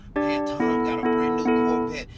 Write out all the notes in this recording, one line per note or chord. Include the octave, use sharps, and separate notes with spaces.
D4 G4 D5
B3 E4 A4
B3 E4 A4
B3 E4 A4